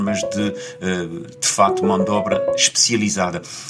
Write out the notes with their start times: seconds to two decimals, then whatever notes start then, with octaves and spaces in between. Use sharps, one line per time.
0.07 E5
0.23 C#5
0.39 B4
1.67 F#4
1.83 A4
2.00 C#5
2.15 E5
2.32 C#5
2.48 C#5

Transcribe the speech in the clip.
mas de, de fato, mão de obra especializada.